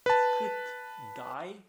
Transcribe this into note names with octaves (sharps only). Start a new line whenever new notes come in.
B4 A5